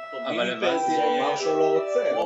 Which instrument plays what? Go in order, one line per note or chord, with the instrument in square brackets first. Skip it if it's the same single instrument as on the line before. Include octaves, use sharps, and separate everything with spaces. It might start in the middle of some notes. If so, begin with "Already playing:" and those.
Already playing: [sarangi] E5
[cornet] B4 [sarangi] G5
[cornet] B4
[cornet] G4 [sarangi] E5
[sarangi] D5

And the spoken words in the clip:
טובים אבל הבנתי- הוא אמר שהוא לא רוצה. הוא